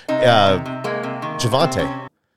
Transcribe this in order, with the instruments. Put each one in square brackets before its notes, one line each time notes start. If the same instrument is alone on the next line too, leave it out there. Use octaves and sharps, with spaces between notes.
[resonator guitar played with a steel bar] C3 D#4
C3
C3
C3
G#3 A#3
C3
D#3
C3
A#3
C3 C4
C3 C#4